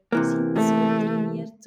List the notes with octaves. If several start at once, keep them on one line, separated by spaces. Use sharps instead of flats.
C3 E3 A#3
A3